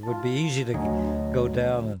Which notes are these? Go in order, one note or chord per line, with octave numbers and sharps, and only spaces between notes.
F4 A5
D2 F#3 D#5 G#5 A#5